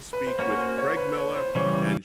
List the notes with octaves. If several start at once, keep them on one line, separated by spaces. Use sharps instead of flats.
B4
C5
A#3 C#4 F#4 C#5
C5
C#5
B4
C#5
C5
C#3 E3 G3 C#5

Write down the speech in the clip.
speak with Craig Miller and